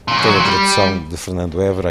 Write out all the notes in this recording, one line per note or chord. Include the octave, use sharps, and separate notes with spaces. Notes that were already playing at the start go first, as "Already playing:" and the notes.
A#2
F#2
F#3
A#2
G3